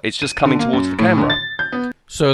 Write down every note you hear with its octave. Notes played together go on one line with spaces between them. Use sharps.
D#7
D3
A#3
F#2
A2
D3
A6
G6
B3